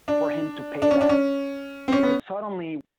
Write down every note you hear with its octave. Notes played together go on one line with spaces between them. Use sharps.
D4
D4
C#4
D4
C#4
C4
C#4
B3